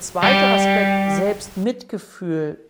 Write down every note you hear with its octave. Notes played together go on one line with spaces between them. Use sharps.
G3 G4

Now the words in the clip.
zweite Aspekt, Selbstmitgefühl